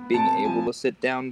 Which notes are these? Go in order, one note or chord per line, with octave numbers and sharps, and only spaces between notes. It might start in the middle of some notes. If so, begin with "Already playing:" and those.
Already playing: B3
C3 A5
F3 G#5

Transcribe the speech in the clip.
being able to sit down.